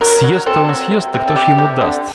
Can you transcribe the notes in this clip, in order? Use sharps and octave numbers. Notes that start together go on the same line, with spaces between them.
F#3 A#4
F#3
C4 A4
F#3
C3
C3
A4
C3 G4
C3
D3